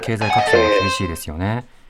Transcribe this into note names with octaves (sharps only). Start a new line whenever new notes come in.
G#5
F#5
D#5
A4
C5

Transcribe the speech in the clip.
経済格差が厳しいですよね、